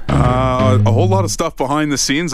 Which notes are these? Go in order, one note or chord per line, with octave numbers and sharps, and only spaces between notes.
C#2
A#1
G#2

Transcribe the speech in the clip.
Uh, a whole lot of stuff behind the scenes.